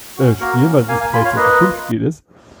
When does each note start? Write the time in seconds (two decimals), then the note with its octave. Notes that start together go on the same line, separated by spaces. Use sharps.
0.17 C#4 F#4
0.40 A#3 F#4 A#4
0.65 C#4 F#4
0.88 A#3 F5 G#5
1.00 F5 G#5
1.13 F4 G#5 B5
1.25 C#5 F5
1.36 A#3 B4 D#5
1.60 F4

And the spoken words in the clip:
äh, spielen, weil es ein PlayStation 5 Spiel ist.